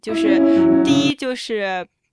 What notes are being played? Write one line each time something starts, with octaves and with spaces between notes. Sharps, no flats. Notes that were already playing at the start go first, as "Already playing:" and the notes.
E4
C#4
E4
F#3
C#4
C#3